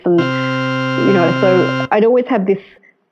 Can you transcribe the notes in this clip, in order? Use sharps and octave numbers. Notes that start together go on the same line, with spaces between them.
C3 C4 C5 F6